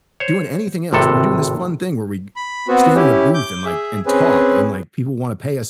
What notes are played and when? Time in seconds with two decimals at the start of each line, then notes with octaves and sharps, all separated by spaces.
0.20 C5 C#5
0.93 G#1 A2 C3 A4
2.36 B5
2.68 B3 C4 F#4
2.95 C#4 E4 G4
3.34 D6 G6
3.65 G#4 E5
4.06 C4 C#4 G#4 B4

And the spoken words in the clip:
doing anything else we're doing this fun thing where we stand in a booth and like and talk and like people want to pay us